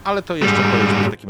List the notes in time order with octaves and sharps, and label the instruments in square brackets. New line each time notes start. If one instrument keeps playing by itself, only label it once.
[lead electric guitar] G#2 G3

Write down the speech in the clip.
ale to jeszcze pojedźmy w takim